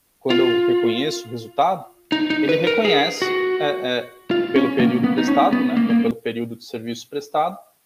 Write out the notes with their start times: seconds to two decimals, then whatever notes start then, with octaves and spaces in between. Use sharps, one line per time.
0.30 F4
2.12 D#4
2.30 D#4
2.49 B4
2.67 A#4
2.85 G#4
3.22 F#4
4.31 F4
4.56 C#4
4.80 A#3
5.04 B3
5.18 D#4
5.28 C#4
5.53 B3
5.77 A#3
5.90 A#3